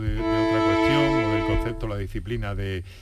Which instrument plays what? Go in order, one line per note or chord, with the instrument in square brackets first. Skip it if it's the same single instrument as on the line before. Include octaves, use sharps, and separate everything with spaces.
[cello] E4 A4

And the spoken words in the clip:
de, otra cuestión o del concepto, la disciplina de